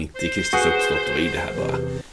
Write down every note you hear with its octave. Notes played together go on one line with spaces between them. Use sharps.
C5
F#4 G#4 B4 F#5
E2 C3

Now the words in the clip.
inte Kristus uppstått då är det här bara